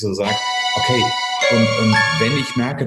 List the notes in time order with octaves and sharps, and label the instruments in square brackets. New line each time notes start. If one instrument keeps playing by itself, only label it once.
[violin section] F#5 B5
[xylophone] C#5 D5 C7 [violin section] C#6 D6 F6
[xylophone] A5 G#6 A6